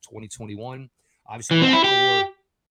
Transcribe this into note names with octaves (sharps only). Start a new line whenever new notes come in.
E3
C4
E4
G4